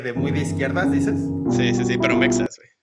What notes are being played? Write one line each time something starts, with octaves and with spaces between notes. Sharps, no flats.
G1 F#2 C#3 E3
G1 F#2 C#3 E3
B1 B2 G3 F4
F#4
E4
B1 B2 G3 F4